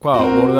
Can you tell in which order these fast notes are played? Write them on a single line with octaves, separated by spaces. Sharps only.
F#4 C4 A#4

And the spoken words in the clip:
hvað, voruð